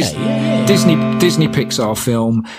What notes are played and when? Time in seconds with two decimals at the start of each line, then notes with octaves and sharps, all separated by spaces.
0.13 C3 A3